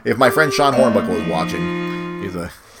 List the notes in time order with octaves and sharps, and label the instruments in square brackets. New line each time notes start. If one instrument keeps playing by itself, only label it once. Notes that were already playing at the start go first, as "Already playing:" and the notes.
[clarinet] G4 [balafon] A4
[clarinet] A3 [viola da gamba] A#3 [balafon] D5 D#5 F#5
[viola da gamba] F3 D#4
[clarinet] F4